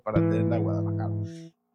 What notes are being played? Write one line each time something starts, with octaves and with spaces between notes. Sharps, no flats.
G#2 E3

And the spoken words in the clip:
para tenerla a Guadalajara.